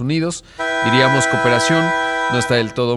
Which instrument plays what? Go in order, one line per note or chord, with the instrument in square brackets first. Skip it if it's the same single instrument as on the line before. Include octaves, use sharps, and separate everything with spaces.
[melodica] E4 B4 E5 G5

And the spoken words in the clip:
Unidos. Diríamos cooperación, no está del todo